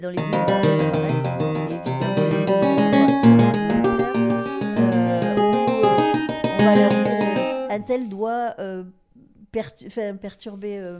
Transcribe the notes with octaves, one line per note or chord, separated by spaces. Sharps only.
D#3
F2
G3
D#3
F2
D#3
C3
F2
D#3
F2
F2
C3
G3
D#3
G3
G3
C#4
G#3
C#4
C#4
A#2
G#3
G#3
A#2
G4
G4
A#2
G4
C#4
G#3
A#2
A#2
C4
G#3
G#4
C4
C4
G#4
D#4
D#4
D#4
D#4
G#3
C4
G#3
G#3
D#4
C4